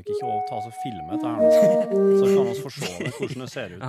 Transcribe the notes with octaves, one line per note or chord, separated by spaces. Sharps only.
G#4
F#5
D#4
A#3 D#5
G3 G4